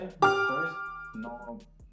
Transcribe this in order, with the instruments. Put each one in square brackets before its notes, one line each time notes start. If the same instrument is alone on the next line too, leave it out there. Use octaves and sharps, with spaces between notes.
[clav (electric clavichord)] G4 [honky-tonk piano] D6 F6